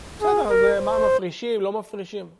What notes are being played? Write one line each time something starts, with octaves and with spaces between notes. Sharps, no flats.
G#4
A#4
C5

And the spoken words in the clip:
בסדר, אז אה, מה מפרישים, לא מפרישים.